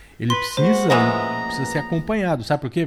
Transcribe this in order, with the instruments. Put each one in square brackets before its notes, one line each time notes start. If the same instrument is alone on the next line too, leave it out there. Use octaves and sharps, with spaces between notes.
[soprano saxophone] B4 [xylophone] C6
[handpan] A3 A#3 G#4 [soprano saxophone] F#4 [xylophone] C5
[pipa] E3 G#3 B3 [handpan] F3 A#3 C#4 [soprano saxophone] A#5